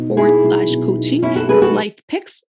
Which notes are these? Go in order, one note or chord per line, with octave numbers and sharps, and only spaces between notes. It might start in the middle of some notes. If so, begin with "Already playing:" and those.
Already playing: B2 D#4
B3 E4 G#4
F#3
B2
D#4
B3 C#4 E4
F#4 A4
F#3 G#4 B4
F#4 A4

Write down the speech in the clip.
forward slash coaching. That's lifepix,